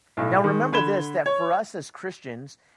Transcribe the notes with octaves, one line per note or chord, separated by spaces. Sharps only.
B1 A2
D#3 G#3
D3 B5 G#6 E7 G7
C#5